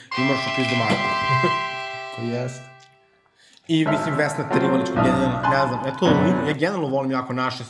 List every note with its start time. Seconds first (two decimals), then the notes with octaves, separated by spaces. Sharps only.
0.11 G4 E5 C6
3.86 G#1 E5 F6
4.50 F#3 A3 C4 F4
4.96 B1 A2 D4 E5 D#6 F6
5.43 G#5 A5 B5 C6 F#6
6.05 F#2 C3 B3 D4 B4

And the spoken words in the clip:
i mrš u pizdu mater. To jeste. I mislim Vesna Trivalić, genijalna, ne znam, ja to toliko, ja generalno volim jako naše